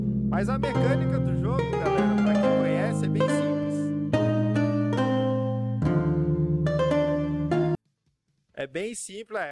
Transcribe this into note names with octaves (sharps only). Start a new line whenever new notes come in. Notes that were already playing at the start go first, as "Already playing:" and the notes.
Already playing: C2 C3 F3 G#3 A#3
A#4
D2 C3 F3 C4 C5
A#4
G#4
G4
G#3 G#4
F5
D#5
D5
G#2 D#3 A#3 C4 C5
C5
D4 D5
A#2 G#3 D#4 D#5
D4 D5
A#4
C4 C5
D#2 D3 F3
D5
C5
D4 D5
D#3 A#3 F4 F5